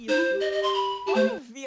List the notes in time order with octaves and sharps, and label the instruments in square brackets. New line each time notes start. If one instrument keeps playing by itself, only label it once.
[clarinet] D#4 [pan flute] C5
[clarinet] E4
G4
[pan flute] D#5
D#5
C6
B5
[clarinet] G4 [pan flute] A5
[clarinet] A3 [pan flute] C5